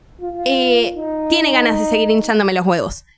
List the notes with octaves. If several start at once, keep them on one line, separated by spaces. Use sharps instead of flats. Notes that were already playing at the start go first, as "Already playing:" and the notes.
F4
D#4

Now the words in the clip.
eh, tiene ganas de seguir hinchándome los huevos.